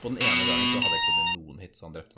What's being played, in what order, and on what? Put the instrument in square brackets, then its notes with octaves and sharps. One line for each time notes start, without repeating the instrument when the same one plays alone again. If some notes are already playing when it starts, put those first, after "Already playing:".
[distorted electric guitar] B2
A#5